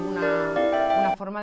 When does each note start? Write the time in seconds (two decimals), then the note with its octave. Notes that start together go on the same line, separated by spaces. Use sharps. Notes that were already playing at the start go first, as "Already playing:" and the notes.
Already playing: D4 G4
0.22 A#4 D5
0.56 C4 E4 A4 D5 F5
0.72 E5 G5
0.90 E5 G5